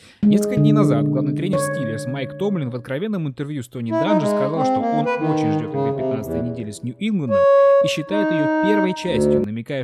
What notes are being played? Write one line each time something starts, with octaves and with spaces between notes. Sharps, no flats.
G#3
D3
C#5
E4
D#4
G#3
C4
A#3
B4
D#3
C#3
C3
E2
C#5
D#4
D2